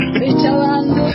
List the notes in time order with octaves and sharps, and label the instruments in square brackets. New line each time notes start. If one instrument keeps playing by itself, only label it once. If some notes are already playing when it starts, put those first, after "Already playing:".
Already playing: [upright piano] C3 E3 G3 C4 F4
C3 D#3 F#3 A#3 D#4
C#3 F3 A#3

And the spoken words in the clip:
deschavando.